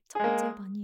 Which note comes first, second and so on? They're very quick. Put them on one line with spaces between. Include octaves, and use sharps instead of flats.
G#4 G#3 A#3